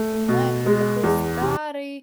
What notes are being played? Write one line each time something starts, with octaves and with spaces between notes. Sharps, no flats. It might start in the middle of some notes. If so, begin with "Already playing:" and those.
Already playing: A3
B2
G#3
E2
C3